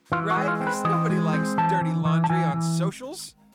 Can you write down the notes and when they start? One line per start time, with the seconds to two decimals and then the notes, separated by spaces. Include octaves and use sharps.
0.12 E3 F4
0.31 F#4
0.37 G#3
0.48 F4
0.61 C4
0.67 B4
0.85 E3 D#5
1.10 G#3
1.33 C4
1.58 E3 A5
1.81 E3
2.05 E3
2.24 A5
2.30 E3 G#5
2.54 E3